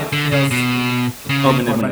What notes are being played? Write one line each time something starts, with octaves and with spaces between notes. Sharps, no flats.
D3
C#3
B2
C#3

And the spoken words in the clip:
it feels untuk Oh, jadi benar, benar,